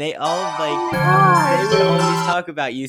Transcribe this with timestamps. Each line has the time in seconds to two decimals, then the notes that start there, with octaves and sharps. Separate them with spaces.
0.25 D#5 F#5 G5 A5 B5 D6
0.92 D3 F3 C5 G#6 D7
1.35 A5 C6 C#6 F6 G6 A6
1.72 E3 G4 C#5 G7
1.98 G5 A5 B5 C6 E6 F6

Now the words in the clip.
they all like oh they would always talk about you.